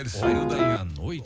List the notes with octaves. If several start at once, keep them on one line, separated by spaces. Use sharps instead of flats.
C#2 B2 G#3 F4
E4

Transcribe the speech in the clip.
Ele ontem saiu da. Ontem à noite?